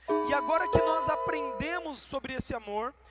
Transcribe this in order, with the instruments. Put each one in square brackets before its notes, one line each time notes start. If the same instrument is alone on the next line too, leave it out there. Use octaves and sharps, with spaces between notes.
[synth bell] D#4 G#4 E5 [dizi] B5
[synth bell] A#4 C5 E5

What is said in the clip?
E agora que nós aprendemos sobre esse amor,